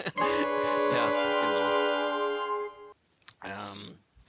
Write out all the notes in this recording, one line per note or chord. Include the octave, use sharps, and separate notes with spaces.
D4 G#4 B4 C#5 C6
F5 G5